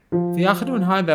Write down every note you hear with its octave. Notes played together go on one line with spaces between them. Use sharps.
F3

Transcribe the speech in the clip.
فياخذون هذا